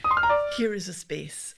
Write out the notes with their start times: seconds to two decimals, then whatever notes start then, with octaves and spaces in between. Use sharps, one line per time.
0.04 D#6
0.11 C6
0.17 F6
0.23 A#5
0.29 D5